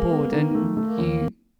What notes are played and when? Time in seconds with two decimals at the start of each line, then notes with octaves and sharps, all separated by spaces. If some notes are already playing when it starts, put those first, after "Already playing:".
Already playing: G#3 A#3
0.11 B3
0.32 D#3
0.55 A3
0.77 A3
0.87 A#3
0.98 D#2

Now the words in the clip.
board and you